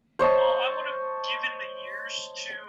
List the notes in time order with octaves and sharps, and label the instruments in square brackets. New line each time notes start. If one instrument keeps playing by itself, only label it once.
[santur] C5 C#5 D#5 A5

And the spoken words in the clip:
Well, I would have given the years to